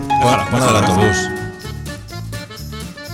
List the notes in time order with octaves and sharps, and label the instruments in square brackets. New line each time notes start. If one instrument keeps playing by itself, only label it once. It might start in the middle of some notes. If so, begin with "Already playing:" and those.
Already playing: [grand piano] C#3
[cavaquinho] G#5
C#5
A#4
[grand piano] G#2 [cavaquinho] C#6
[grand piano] F#2
[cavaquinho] G#5
[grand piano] F#2
[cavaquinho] F#4